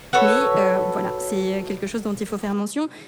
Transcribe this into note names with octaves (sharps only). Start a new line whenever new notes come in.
F#4 A4 B4 C#5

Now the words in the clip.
Mais euh, voilà, c'est quelque chose dont il faut faire mention.